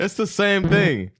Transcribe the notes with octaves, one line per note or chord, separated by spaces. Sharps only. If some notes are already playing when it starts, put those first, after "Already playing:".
E3
D#3 F3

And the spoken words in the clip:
It's the same thing.